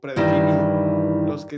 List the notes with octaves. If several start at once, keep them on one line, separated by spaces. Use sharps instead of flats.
G2 D#3 E3 G3 E4